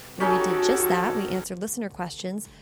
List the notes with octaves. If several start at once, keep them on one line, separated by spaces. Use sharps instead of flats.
C#4 D#4 F#4 G4 A4 C#5